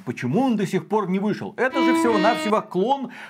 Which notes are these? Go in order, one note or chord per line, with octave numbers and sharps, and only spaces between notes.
E4
D#4